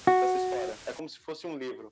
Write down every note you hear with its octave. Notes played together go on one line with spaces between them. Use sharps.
F#4